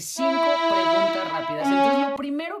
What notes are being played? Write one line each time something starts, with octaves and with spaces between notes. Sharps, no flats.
E4
C#4